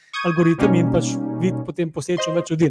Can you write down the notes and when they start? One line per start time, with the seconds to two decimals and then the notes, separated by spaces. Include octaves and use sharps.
0.13 C#6 D#6 G6 G#6 D#7
0.58 B2 G3 A#3 C#4 D#4
2.17 C5 D#5 C6